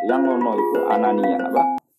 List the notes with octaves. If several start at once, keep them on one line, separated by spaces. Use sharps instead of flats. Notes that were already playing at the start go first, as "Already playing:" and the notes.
Already playing: F5
F4 C5
C5
G4
F4
G#4
F4
B4 C5
F5
B4
F4
C4
F5
C5
G#5